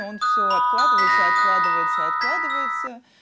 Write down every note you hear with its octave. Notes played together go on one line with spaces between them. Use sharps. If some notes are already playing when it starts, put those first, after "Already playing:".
Already playing: G#6
D#6 F#6
B5
D#6 F#6
B6
B5 A#6
D#6 F#6
A#5
E6
A#5 G#6 B6
E6